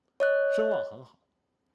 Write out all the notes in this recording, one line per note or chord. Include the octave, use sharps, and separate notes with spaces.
C#5 D#5 F#6